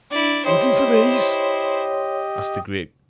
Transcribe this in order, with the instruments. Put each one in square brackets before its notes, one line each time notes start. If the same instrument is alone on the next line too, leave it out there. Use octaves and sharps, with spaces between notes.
[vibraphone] D4 [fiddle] E4 D5
[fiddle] E4 C5 [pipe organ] G4 D#5 [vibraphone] C#5 C6